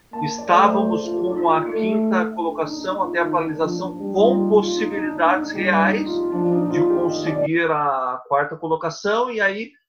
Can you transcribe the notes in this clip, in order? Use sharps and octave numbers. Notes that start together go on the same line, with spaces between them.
A#3 A5
D5
A3
C5
A4
F4
G4
D#4
F4
A3
D4
D#4
D#4
F4
D#3 D#4
D4
F3 D4
D4
G3
D#4
F4
G4
F4
D#4
D#4
D4
D#4
G3 G4
D#4
F4
F3 D4
D#4
F4
G4
D#3 D#5
D5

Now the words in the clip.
estávamos com a quinta colocação até a paralisação, com possibilidades reais de conseguir a quarta colocação, e aí